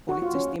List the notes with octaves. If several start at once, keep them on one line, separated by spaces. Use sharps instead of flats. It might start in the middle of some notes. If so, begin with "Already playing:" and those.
F#4
F4
C#4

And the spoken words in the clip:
poliittisesti